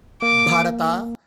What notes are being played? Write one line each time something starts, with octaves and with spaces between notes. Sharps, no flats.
A#3 D6